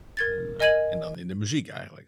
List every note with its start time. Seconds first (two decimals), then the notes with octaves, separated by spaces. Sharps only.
0.17 A#4 G#6 A6
0.60 A#4 D#5 G#5 G#6 D#7 F#7